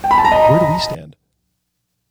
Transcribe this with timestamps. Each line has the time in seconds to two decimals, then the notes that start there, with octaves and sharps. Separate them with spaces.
0.04 G5
0.11 B5
0.18 A5
0.25 A#5
0.32 D#5